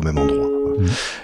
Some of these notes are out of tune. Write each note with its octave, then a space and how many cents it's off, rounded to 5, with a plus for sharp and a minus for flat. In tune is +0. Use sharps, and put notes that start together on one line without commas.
C#4 +20 G#4 +30